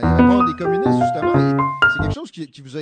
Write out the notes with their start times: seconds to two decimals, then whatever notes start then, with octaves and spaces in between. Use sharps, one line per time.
0.03 E2
0.19 B3
0.40 D#6
0.65 G4
0.85 B2
1.01 F5
1.22 F4
1.34 C#3
1.59 C6
1.82 F6
1.99 G1